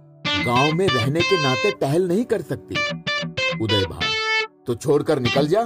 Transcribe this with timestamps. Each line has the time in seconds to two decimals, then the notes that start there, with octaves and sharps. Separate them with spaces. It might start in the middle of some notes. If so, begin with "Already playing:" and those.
0.26 D4
0.57 C5
0.88 D5
1.20 C5
2.76 D5
3.08 D5
3.38 C5
3.70 B4
4.02 A4
5.26 G4